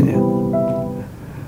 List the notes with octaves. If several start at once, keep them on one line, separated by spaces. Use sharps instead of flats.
C3 E3 G3 B3
E5